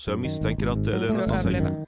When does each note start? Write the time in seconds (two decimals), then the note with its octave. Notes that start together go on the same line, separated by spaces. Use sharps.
0.07 F#2
0.24 D#3
0.41 G#1
0.58 G#1
0.75 G#2
0.93 F#3
1.09 A3
1.27 G#1
1.44 F#2
1.60 D#3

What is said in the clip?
Så jag misstänker att... Eller För nästan att överleva?